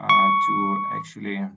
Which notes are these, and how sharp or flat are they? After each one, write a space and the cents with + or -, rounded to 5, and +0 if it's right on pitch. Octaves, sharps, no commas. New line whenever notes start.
C#6 +10